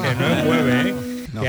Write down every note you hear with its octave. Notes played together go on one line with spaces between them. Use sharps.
F3
A#3
D4
D#4
B3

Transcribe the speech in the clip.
que no es jueves, ¿eh? que